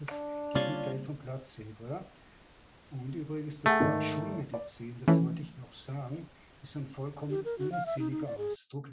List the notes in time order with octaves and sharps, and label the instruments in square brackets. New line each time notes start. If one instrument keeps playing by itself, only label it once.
[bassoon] D4
[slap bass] C#3 G3 A#3 [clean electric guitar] C#4 F4 C#5 [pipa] D5
[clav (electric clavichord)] A3 [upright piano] G#4 A4 F#5
[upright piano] G#2 D#3
D5
[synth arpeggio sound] E3 F3 A3 C#4 E4
[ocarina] G4
A#4
F#4
F5
E5
D#4
D#4
D5
G#4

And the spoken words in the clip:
das Gegenteil von Placebo. Ja? Und übrigens das Wort Schulmedizin, das wollte ich noch sagen, ist ein vollkommen unsinniger Ausdruck,